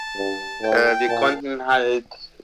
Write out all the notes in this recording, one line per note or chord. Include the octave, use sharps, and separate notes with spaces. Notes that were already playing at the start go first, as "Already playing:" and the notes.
Already playing: A5
G2
A2 G5
G5
A#2 A5
F5